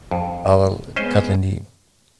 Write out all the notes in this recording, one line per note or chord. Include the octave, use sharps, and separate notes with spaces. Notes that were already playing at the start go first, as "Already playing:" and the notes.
F2
G#3 B3 C#4 C5 D#5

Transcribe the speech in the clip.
aðal kallinn í,